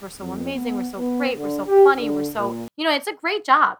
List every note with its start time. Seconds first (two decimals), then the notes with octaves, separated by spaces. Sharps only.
0.21 F2
0.53 B3
0.96 B3
1.36 D3
1.65 G4
1.98 D3
2.37 A#2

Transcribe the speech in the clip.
We're so amazing. We're so great. We're so funny. We're so, you know, it's a great job.